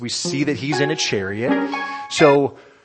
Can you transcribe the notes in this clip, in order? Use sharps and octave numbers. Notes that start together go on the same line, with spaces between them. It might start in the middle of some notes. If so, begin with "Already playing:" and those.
F3
F#4 G#5
G3 C#4 D4 G#4 A#4
G#5 C#6
F5 A6 C7 D#7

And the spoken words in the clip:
We see that he's in a chariot. So